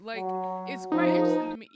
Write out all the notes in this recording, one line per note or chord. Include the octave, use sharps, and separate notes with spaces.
F#3
F3 D#4